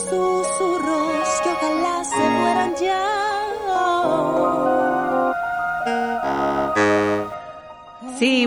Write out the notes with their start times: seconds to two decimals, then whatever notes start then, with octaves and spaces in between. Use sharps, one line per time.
0.22 C#6
1.07 C#5 D#5
2.12 A#2 C#4 G#4 A#5
3.75 F4
4.03 C3
4.36 F3
4.79 D4
5.11 C4
5.86 A#3
6.23 C#2
6.76 G#2